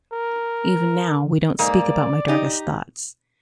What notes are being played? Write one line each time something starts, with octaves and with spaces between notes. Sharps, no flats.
A#4
G#2 A#3 D5
D#4 G4